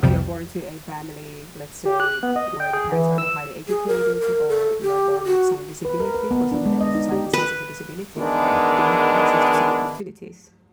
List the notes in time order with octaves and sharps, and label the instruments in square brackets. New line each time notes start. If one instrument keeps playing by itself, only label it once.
[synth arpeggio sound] C2 F2 C3 F3 G3
[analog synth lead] G4
F#6
B3
D#5
G5
G#4
E3
E6
[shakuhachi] G#4
A#4
A#4
A4
G4
F#4
[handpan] B4
A#4
B4
B3
D4
G#3
D#5
D#4
G4
[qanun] B4
[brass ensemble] D#3 E3 G#3 B3 D4